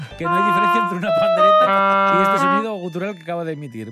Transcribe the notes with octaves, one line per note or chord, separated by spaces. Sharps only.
F4
E5
D#5
G3
C#4